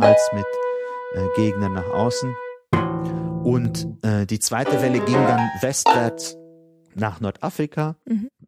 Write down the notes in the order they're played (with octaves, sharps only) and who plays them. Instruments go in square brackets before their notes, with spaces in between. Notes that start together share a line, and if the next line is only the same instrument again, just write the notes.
[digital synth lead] B4 [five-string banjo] D#5 G#5
[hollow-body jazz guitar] D2 A2 E3 F3 F#4 C6
[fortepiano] C#4 D4 G4 B4
C3 G#3
F2 F#3 G#3 D#4 F#4 C5
F4 F5 F#5
G5 G#5 A#5
[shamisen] E3 A5 A#5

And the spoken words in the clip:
als mit äh, Gegnern nach außen. Und äh, die zweite Welle ging dann westwärts nach Nordafrika mhm.